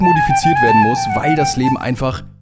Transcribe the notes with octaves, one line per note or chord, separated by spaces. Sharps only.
A5
G#5
G5
G5
G#5
A5
G#5
G5
F#5
F#5
G5
A5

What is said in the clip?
modifiziert werden muss, weil das Leben einfach